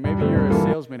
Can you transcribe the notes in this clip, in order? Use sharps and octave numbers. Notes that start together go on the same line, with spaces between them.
G2
D3 A3 C4
G2
E3 A#3 F4 A4